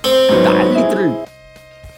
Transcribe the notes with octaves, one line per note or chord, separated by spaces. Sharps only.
C4
G#2 F#3 B3
E4 G#4